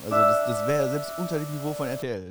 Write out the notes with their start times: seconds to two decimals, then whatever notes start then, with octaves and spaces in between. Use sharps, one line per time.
0.11 D4 E5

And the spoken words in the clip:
Also das, das wäre selbst unter dem Niveau von RTL.